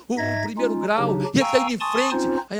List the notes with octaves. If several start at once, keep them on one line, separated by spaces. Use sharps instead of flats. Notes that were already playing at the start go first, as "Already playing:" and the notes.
G#2 D#4 D#5 E5 G#6 A#6
G#3 C#4 D#4 F4
C#3 F#3 D4 D#4 G4
F5 G5 G#5 A#5 C#6 E6
G#5 A5 C6 C#6 D#6 A6
C4 C#4 D#4 F4 C5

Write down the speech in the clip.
o, o primeiro grau, e ele está indo em frente. Aí